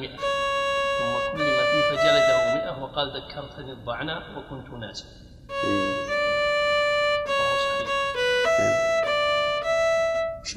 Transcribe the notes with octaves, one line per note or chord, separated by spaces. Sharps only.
C#5
D5
E5
C#5
D5
C#5
C#5
B4
E5
D5
E5